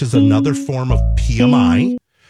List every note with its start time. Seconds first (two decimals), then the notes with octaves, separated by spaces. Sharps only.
0.15 C#4
0.90 A1
1.40 B3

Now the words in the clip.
is another form of PMI.